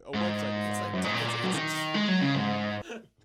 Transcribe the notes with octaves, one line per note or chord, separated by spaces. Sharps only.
G#2
F#2
G#2
A#2
F#3
D#3
G#3
F#3
C#3
G#2